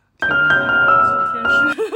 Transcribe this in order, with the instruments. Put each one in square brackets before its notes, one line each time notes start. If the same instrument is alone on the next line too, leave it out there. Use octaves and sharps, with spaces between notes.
[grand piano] G6
F6
G6
F6
E6
F6